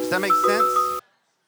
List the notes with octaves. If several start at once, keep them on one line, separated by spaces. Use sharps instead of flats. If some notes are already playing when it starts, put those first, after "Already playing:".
Already playing: D#4 F#4 B4
E6
F#4 B4 D#6
E6
D#6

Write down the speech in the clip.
Does that make sense?